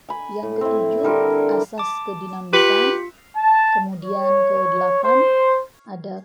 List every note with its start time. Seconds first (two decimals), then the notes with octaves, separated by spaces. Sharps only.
0.09 G#5 B5
0.43 A2
0.61 C4 E4
1.03 D3 G3 A#4 C6
1.78 A5 D6
2.53 F4 G4 B4 B6 C#7
3.36 A5
4.02 C#5
5.03 C5